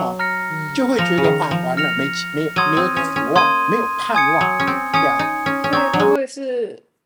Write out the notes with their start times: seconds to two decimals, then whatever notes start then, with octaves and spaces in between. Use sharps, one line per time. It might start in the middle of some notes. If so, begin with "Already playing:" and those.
Already playing: F#3
0.19 A#5 F6 A#6 C#7
0.98 F3 F6 A#6 C#7 F7
1.18 C#3
1.24 D#3
1.51 F3
1.77 F6 A#6 C#7 F7
2.56 F#3 C6 D#6 G#6 D#7
2.77 C4
2.96 C#4
3.16 C#4
3.35 A#3 C6 D#6 G#6 D#7
4.15 G#5 D#6 G#6 C#7
4.41 F#3
4.60 C#4
4.67 C4
4.94 C#4 G#5 D#6 G#6 C#7
5.19 D#4
5.46 C#4
5.64 C#4
5.73 C4 A#5 C#6 G#6
5.93 F#3
5.99 G#3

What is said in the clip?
嗯，就会觉得啊，完了，没没有没有指望了，没有盼望了呀。所以会不会是